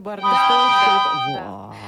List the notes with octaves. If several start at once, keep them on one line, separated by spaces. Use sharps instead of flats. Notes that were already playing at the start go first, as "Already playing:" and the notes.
G5 B5 D#6